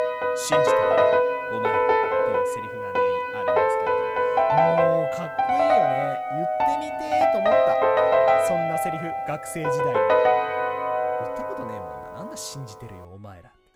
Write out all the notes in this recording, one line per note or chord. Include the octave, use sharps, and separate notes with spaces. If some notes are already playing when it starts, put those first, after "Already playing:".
Already playing: B4 D#5
B4
B4 D#5
A4 C5
B4
E5
B4 D#5
B4
A4
B4
A4
A4
C5
B4
B4
B4
D#5
A4 C5
B4
B4
E5 G5
A5
E5 G5
C5 E5
G5
F#5
E5
D#5 F#5
F#5 A5
F#5
E5 G5
D#5
C5 E5
A4 C5
B4 D#5
C5 E5
E5 G5
B4
B4
A4 C5
B4 D#5
D#5 F#5